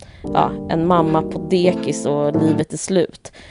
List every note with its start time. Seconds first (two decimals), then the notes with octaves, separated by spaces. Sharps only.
0.24 D3 G3 A#3
0.94 E3 G3 A#3 D#4 F#4
1.64 E3 A3 C4 E4
2.34 A2 F#3 A3 D4